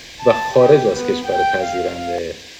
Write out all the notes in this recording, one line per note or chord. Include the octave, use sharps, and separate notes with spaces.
A5
G4
B3
G5
F5